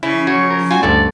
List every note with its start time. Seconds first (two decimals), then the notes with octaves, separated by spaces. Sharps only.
0.03 C#3 E4
0.27 F#4 C#5
0.50 A#4
0.71 F4 F#4 G#5
0.83 D2 G2 A4 D5